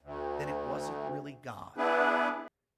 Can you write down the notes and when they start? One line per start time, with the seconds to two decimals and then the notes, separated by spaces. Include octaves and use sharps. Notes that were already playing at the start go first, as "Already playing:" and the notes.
0.01 D2
1.77 B3 D4 E4 G#4 B4